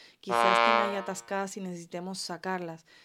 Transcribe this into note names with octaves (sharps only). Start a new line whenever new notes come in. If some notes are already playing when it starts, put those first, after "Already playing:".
A#2